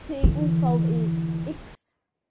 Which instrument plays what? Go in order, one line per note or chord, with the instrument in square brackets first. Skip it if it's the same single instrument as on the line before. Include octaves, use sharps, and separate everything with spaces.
[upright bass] D3 E3